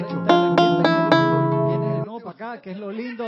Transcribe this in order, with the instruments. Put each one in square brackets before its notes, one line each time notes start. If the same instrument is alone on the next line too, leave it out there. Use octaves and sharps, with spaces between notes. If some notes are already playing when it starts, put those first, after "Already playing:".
Already playing: [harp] F3 G#3
C#4
[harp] D4 [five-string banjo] F4
[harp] E3
[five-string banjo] F4
[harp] E3
[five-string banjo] E4
[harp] A3
[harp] C#3 [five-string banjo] E4
[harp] C#3
A3
A3